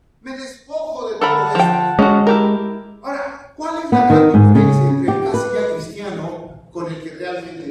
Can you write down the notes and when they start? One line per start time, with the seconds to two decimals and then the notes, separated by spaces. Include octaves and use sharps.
1.21 D3 A4 A#4 F#5 A5 B5
1.55 F3 G5
1.99 G#3 C#4 F#4
2.27 E4 G4 A#4
3.92 B3
4.10 D#3
4.34 G#2
4.55 C#3
5.08 G4
5.34 B4